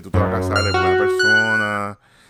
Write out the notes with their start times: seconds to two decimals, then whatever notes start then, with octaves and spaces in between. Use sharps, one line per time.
0.14 F#2
0.56 F6
0.74 F#4
1.19 F#6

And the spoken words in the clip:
tú te vas a casar, es buena persona,